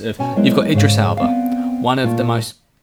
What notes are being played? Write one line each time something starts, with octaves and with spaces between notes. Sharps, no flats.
B2 C#4 G#5 A5
F#3 G#3 B3 E4 A#4 C5
G#2 C#3 F5
B3 C4 D5 F5
A#2 A3 A#3 F4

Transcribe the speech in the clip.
Of you've got Idris Elba, one of the most